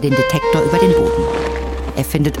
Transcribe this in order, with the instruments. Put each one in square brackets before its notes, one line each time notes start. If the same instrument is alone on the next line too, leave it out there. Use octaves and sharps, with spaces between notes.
[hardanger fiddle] C5
A#4
A#4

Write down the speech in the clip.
den Detektor über den Boden. Er findet